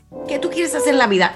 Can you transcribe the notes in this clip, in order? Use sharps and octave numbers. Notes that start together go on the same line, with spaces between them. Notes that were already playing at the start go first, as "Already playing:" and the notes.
F2 E3 B3 D4 C5
B4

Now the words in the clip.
¿qué tú quieres hacer en la vida?